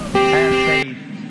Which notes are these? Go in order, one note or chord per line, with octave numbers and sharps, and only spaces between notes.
C4 G4
C4